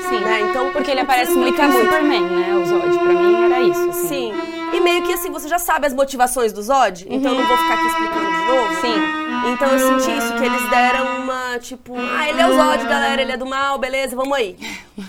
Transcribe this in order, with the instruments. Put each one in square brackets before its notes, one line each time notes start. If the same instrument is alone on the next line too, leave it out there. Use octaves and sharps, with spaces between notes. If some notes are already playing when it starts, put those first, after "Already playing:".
Already playing: [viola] F#4
F4
F#4
F4
E4
F4
E4
E4
D#4
B3
C4
A#3
B3
B3
C4
A#3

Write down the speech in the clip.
Sim, sim. Né? Então, Porque ele aparece muito em Superman, né? O Zod. Pra mim era isso, assim. Sim. E meio que assim, você já sabe as motivações do Zod, então eu não vou ficar aqui explicando de novo. Uhum. Sim. Então eu senti isso, que eles deram uma, tipo, ah, ele é o Zod, galera, ele é do mal, beleza, vamos aí.